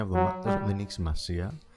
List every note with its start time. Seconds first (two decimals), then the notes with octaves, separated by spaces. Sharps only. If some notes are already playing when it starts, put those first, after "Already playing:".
0.14 F#3
0.46 G3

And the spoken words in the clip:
εβδομάδα. Τέλος πάντων, Δεν έχει σημασία.